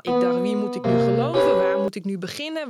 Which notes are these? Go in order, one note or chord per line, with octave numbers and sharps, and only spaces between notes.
B3
C3 A#3
C#4 G4 B4 C#5